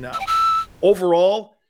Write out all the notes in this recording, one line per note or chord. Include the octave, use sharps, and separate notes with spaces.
E6
G5
E6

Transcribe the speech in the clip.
now. Overall,